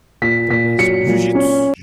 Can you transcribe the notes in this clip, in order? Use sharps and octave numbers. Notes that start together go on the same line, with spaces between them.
A#2 B6
A#2 B6
F#3 C#7
A#2
C#4